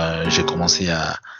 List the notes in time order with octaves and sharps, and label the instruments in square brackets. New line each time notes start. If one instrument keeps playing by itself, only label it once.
[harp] D#2 [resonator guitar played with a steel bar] C#3 [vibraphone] G4